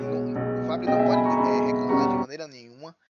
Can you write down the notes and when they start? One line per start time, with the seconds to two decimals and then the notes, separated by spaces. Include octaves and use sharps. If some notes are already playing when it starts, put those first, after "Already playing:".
Already playing: B1 B2 G#3 C#5
0.36 B1 B2 G#3
0.87 B1 B2 G#3 D#5 G5
0.99 E5 G#5
1.12 G#5 B5
1.25 A#5 C#6
1.38 B1 B2 G#3 G#5 B5
1.89 E2 B2 G3 C#4 A#5 C#6